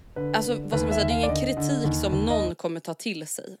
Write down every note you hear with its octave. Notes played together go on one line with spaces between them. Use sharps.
D3 B4
D3
D#2 B4
E5
D#2
F5
D5
D3 D#5
D3
D#2
D#2
D#5